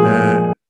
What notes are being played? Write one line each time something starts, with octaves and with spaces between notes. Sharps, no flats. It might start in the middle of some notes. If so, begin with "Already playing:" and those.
Already playing: A#2 F3 G#3 G#4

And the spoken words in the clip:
Äh,